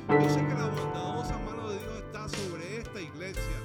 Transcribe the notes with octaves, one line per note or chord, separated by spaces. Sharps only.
D#1 D3 D#3 D4 A4 B6